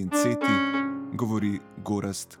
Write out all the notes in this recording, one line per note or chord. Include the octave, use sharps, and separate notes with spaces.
D4
C#4